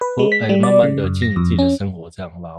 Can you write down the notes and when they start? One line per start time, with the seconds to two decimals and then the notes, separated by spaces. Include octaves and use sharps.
0.01 B4
0.19 G#3
0.32 B6
0.49 G3
0.63 D5
0.83 C#3
1.04 F#2
1.22 A#6
1.36 F2
1.59 C#4